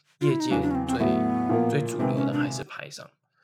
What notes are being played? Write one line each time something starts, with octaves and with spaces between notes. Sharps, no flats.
F4
E4
D#4
E2 C#3 F#3 D4
D4
C#4
C4
C4
A2 F#3 A3 B3
A#2 F3 A#3
C3 D#3 G#3 B3 C4
C#4
D4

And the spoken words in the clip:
业界最 最主流的还是 Python。